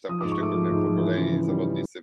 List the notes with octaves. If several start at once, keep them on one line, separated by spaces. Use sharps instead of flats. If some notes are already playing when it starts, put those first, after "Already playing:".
F3 D#6
G#2 D6
C#6
A3 D6
F3
G#2
F3
E3
C#3
E3
G3
C#3